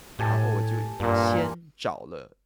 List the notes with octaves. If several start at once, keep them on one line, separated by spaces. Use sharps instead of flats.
A2 G4 G#5 A5
G2 A#2